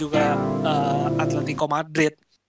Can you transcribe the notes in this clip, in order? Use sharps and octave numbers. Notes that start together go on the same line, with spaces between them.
A#2 D3 G3 C4 E4 F4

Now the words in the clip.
juga eh, Atletico Madrid